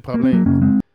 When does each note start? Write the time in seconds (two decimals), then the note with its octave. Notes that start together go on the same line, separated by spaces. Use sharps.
0.14 A#3
0.23 C4
0.33 F#3 A#3
0.46 F#2 C#3 A#3 C#4
0.62 G#3 C4